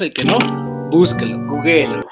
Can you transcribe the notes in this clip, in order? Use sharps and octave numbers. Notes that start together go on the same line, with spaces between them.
C#3 F#3 A#3 D4 G4 G#4
B4
A#2 F#4 D5
F#3
F#5
D4 G#4 A#4 B4 D5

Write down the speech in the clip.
El que no, búsquelo, googlelo.